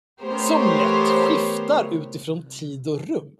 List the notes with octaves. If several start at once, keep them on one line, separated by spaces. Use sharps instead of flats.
A3 B3 G4 A#4 C5 C#5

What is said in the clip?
Som lätt skiftar utifrån tid och rum.